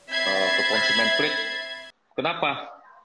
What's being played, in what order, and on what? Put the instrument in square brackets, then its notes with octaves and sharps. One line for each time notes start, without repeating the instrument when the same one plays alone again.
[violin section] C4 E5 B5 G#6 A6 C7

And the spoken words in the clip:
eh, ke konsumen fleet. Kenapa?